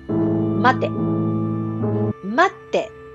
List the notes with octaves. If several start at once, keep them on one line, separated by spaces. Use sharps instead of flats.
A2 E3 G#3 E4
A2 E3 G#3
A2 G#3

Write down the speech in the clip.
待て。待って